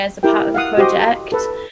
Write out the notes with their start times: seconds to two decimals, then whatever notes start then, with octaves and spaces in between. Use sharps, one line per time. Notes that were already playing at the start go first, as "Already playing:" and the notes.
0.23 E4 G4 A#4 G5
0.54 F5 F#5 D#6
0.77 F#4 G4 C5 D#5 C6
1.32 A4 B4